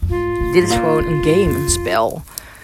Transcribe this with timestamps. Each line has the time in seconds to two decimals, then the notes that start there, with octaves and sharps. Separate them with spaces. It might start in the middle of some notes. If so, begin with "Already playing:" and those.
0.02 F2
0.09 G#2 F4
0.41 A#2
0.61 G#2
0.70 A#2
1.01 A#2
1.23 G#2
1.46 F2
1.68 F2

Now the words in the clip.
Dit is gewoon een game, een spel.